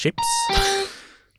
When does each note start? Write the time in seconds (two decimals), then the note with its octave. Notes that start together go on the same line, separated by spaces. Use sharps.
0.19 A#5
0.49 G4